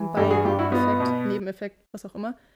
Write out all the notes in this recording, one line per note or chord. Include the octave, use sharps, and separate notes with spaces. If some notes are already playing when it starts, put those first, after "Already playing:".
Already playing: E3
G2 G4 A4
F#4 G#4
G2 F4 G4
E4 F#4
B3 D#4 F4
B2